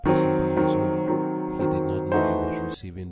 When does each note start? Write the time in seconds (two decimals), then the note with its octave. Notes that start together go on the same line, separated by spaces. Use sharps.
0.05 D#3 F#3 C4
0.57 D#3 F#3 C4
1.08 D#3 F#3 C4
1.59 D#3 F#3 C4
2.12 E3 A3 D#4 F#4 C5